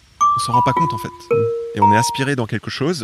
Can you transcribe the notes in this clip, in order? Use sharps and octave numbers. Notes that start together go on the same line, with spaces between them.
D6
B5
F4
A#4
A#5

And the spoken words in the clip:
on s'en rend pas compte en fait. Mm. Et on est aspiré dans quelque chose.